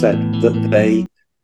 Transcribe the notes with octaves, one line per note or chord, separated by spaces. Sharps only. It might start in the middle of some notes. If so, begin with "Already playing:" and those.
Already playing: E3 B3
A2
E3
A2
F#3